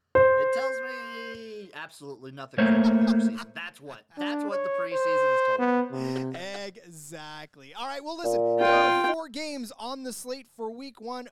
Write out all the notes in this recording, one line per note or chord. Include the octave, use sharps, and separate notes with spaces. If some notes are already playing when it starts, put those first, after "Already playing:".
C5
A3 A#3 C5 C#5
D4
C#5
C5
B3
C3
A#2
F4 G5